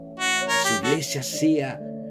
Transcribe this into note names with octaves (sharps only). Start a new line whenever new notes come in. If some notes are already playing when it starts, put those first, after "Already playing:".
F#4
A#4 C#5
G4
F#4 A4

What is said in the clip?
que su iglesia sea